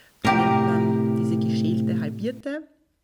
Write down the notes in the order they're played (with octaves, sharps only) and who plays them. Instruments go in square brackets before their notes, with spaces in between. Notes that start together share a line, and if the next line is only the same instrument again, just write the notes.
[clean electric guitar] A2 C3 [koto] G4 A#4